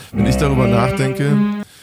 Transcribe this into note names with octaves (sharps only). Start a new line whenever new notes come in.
C2
G3
G#3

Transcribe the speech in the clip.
wenn ich darüber nachdenke,